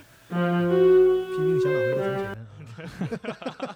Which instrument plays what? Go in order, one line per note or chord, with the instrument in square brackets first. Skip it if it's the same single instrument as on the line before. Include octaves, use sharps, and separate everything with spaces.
[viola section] F3
F#4
F#4
C5
G3